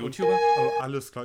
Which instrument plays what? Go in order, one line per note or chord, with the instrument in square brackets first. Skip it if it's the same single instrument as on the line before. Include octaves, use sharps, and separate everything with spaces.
[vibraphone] A#4 [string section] G#5